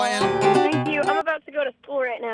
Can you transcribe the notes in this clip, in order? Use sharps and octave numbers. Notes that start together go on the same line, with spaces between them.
D2 A#2 G4
D2 G#3 A3 G4
D4 F#4 G4
B2
D#2
F#4 G4